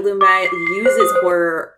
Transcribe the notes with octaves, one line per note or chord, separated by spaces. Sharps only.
D6
C7
C7
C5
D#6
C5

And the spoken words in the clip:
Lumet uses horror